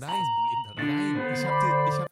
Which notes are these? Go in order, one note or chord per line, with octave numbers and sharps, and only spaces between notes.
A#5 F#7
D3 A6
D3 B3 C5
D5 B5